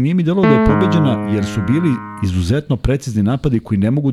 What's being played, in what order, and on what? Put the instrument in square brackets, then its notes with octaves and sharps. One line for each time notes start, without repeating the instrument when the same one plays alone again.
[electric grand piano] A3
G#2